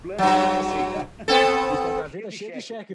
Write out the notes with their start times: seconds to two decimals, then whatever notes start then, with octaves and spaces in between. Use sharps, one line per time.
0.18 G2 F#3
1.28 B3 C4 A4